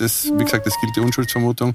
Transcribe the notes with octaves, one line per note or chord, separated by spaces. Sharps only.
D4
C#5
A#5
A#6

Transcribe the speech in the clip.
Das, wie gesagt, es gilt die Unschuldsvermutung.